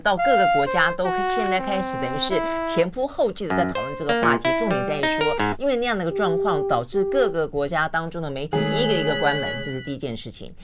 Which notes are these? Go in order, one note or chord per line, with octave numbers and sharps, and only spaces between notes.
F5
C5
F#4
C4
E4
F#2
C5
A#3
A#2
E4
G3
D#4
A#4
G#2
G4
G4
D#3 G#3 A3 G#4 C#5 F#6 B6